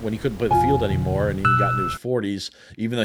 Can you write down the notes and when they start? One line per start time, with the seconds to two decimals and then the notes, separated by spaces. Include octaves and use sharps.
0.51 A#1 F2 C3 F4 G#5
0.90 F2 B2 D3
1.45 B2 E6 F#6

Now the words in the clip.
When he couldn't play the field anymore and he got into his 40s, even though